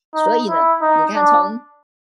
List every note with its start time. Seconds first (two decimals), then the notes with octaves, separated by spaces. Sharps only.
0.14 D#4
0.49 E4
0.82 D#4
1.15 D4